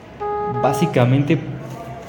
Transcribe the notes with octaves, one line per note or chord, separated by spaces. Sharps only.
G#4
G#4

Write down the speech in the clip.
básicamente